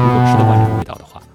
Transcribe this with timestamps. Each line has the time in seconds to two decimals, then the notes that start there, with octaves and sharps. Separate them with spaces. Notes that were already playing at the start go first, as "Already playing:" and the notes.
Already playing: B2
0.35 A2